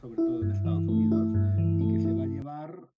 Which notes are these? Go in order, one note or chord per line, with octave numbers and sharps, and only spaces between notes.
E4
G2
E3
A3
E4
G2
E3
A3
E4